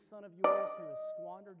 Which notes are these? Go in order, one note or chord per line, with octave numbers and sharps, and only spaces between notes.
D5 D#5